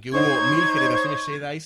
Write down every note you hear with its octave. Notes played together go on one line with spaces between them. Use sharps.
D#4 C5 C#5 C#6 G#6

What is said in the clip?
que hubo mil generaciones Jedi